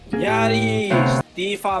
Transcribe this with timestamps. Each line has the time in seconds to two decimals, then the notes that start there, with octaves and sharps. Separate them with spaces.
0.13 A#3 G#4
0.28 A2 G4
0.90 D2 C3 B3 C#5 F5